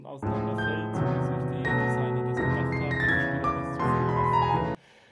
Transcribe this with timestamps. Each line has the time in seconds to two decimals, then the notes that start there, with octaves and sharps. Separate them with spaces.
0.22 A2 F3 G#3
0.58 G6
0.94 E2 C3 D#3 F#3
1.65 B2 F#3 A3 A#6
2.37 F2 C3 E3 G#3 A#6
2.72 C7
2.91 A#6
3.00 A6
3.08 E2 C#3 E3 G#6
3.44 D6
3.79 E2 B2 G#3 C6
4.09 B5
4.16 C6
4.24 B5
4.33 A#5
4.42 G#5
4.51 C#3 E3 A3 A#5